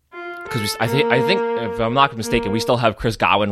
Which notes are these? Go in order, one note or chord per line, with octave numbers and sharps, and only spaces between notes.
F4
A4
A#3
A#3